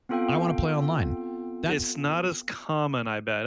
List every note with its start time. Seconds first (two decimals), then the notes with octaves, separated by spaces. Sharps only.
0.09 B3 C4 F4 A4 F5 G5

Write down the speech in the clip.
I want to play online. That's it's not as common, I bet.